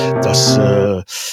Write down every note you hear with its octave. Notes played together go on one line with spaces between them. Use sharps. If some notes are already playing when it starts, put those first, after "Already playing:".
Already playing: C3 A#4 C#5
C3
C3